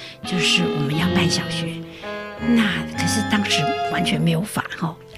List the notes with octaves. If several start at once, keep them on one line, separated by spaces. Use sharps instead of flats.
A#3 G#4 F#5
F#2 A#2 F3 C5 G#5
E3
G#3
D#2 G#4
G2 C4 G#5 A6
G#4 F5
D#2